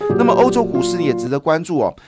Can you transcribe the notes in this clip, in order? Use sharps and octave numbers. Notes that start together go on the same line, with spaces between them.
G#4
A#2 F#3 G4
F4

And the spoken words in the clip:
那么欧洲股市也值得关注哦。